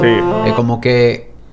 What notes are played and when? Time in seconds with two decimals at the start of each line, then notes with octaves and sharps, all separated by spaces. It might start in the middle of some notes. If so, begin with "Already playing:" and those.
Already playing: F3
0.32 A3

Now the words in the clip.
Sí. Es como que